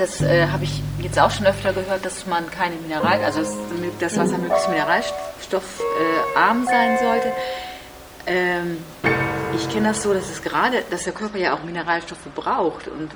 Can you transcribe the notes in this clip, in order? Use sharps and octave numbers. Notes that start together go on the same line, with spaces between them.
G#1 D3 B3
G#2 C5
E3 F#3 G#3 B3 C4
D5 E5 F#5 C#6
A#4 C#5
C5 F#5 A6 C#7
F#1 C2 A2 G6 A6 C#7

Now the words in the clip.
Das äh, habe ich jetzt auch schon öfter gehört, dass man keine Mineral, also das Wasser mhm. möglichst mineralstoffarm sein sollte. Ähm, ich kenne das so, dass es gerade, dass der Körper ja auch Mineralstoffe braucht und,